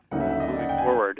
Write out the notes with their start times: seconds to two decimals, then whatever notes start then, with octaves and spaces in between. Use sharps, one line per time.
0.11 D2 C#3 F#3 A#3 D#4 F#5
0.21 E5
0.31 E5
0.40 D#5
0.50 D5
0.59 F#5
0.69 G5
0.78 G#5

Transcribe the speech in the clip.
uh, moving forward.